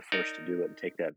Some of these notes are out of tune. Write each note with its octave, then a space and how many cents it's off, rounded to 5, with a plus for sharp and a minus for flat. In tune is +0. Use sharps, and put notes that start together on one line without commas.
D#4 +0 A#4 -25 D5 +0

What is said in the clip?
first to do it and take that